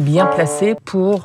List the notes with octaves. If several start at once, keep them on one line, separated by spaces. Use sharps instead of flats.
D3 C#4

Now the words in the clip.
bien placé pour